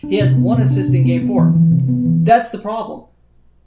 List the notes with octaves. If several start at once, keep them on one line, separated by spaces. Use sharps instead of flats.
D4
C3
B3
C3
D4
C3
B3
B3
E3
E3
C3
B3
E3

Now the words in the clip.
He had one assist in game four. That's the problem.